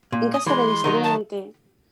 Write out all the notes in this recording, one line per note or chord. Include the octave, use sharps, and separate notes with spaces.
A#2
D#6
E3 G#3 C6
D#3 F#3 D#4
A5